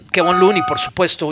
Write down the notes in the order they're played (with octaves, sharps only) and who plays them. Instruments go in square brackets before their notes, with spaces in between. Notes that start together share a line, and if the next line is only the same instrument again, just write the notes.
[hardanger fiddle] F#5 [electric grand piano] D#6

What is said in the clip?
Kevin Looney, por supuesto.